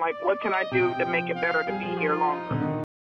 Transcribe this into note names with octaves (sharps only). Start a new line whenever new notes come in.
D5
D#5
C3 G5
F3
F5
G3 G#4
F3
F4
D#4
D3
D#3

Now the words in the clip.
Like, what can I do to make it better to be here longer?